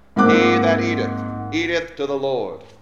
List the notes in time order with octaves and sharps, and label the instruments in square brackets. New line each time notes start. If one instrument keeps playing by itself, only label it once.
[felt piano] G#2 A#3 C4 F#5 D6 F#6